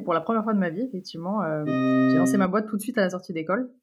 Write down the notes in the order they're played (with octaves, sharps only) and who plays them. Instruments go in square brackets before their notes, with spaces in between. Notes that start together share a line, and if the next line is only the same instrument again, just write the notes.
[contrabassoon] C3 [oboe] D#5